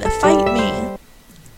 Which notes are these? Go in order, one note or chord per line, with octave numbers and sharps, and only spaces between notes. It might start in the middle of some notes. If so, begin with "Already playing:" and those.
A4
G3
E5
C5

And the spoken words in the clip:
Fight me.